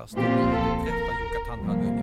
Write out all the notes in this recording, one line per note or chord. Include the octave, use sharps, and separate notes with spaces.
A#2 F3 C4 F4 G4
A4
A#4
F2 C3 G3 A#3